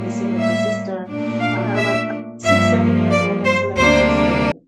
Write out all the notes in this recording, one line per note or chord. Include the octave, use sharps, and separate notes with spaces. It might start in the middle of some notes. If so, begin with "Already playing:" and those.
Already playing: A2 G3 A#3
E5
A#2 A3 D4
F5
E5
G2 F3 A#3 E5
D5
C5
D2 C3 G3 A#3 D4 C5